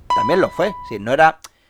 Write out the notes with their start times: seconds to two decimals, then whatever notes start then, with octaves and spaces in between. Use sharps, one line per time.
0.10 B5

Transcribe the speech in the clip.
también lo fue. Sí, no era.